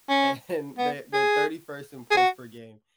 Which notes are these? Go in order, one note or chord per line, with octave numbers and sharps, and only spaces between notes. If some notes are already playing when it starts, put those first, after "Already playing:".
C#4
B3
G#4
G#4
F#4